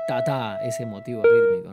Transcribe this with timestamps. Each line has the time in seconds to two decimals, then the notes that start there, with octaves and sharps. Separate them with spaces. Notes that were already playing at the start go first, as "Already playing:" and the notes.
Already playing: E5
1.24 A#4